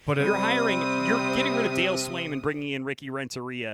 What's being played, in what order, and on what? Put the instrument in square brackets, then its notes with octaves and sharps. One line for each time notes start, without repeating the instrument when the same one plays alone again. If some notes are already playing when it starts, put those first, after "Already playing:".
[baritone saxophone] C3 [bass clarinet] G3 [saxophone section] C4 [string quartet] D#6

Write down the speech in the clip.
But it, you're hiring you're getting rid of Dale Sveum and bringing in Ricky Renteria